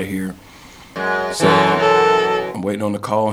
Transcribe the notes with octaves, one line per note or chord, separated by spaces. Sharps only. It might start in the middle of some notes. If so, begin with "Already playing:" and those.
F#2 G#3
F#2 B2 E3 A4
A4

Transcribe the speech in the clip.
of here. So um, I'm waiting on the call.